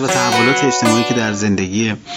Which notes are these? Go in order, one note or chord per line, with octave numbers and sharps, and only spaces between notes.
F#3
F#4 B4 F#5
D4